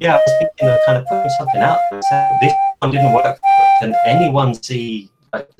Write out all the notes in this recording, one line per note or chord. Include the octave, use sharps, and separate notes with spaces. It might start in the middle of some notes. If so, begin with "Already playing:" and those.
D#5
D#5
F5
G5
F5
G5
F5
G5
F5